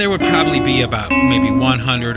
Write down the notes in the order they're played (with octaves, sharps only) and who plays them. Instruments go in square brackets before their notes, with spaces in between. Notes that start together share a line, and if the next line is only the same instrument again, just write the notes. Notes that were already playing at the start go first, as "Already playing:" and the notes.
[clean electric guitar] D4 F4 F#4
[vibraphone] C4 [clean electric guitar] C#4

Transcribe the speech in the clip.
there would probably be about maybe 100